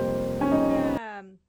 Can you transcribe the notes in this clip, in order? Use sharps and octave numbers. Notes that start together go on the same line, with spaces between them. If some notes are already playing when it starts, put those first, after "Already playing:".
Already playing: F2 C3 G3 A#3 C5
C#4
F2 C3 G3 A#3 D#4